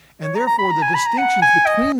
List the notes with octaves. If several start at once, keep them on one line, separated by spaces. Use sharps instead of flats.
C#5
A#5
A#5
B5
A#5
G#5
B5
A#5
F#5
G#5
D#5